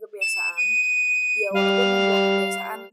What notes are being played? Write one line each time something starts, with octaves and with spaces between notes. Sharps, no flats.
E7
D#7
G3 F5